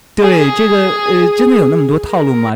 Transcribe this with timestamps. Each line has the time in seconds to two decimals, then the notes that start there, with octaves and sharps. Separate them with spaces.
0.22 G#4
2.11 A#4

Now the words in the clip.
对这个呃，真的有那么多套路吗？